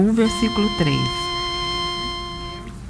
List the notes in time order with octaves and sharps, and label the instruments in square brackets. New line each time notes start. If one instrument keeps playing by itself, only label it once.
[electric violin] F4 C6